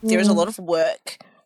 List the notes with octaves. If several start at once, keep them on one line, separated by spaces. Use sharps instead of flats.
A3
G#3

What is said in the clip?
There is a lot of work